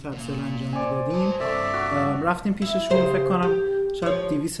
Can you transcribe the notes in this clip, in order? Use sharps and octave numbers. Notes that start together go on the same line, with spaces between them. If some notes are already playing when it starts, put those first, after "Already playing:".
A#2
C5 D5 G#5
B4 A5
G2 C3 A4 D5 E5 C#6
F#4 F5
E4
C#3 G4 C5
G4
F3 C#5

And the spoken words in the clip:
تبسل انجام می‌دادیم. رفتیم پیششون. فکر کنم شاید 200